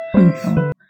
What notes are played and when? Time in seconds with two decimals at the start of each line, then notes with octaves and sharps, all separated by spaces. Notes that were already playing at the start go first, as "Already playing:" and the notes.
Already playing: E5
0.14 G3 A#3 C#4 C5
0.57 D3 B4